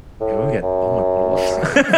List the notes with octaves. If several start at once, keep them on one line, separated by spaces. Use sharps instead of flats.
A2
F#2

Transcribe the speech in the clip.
Jeroen, jij domme kloot.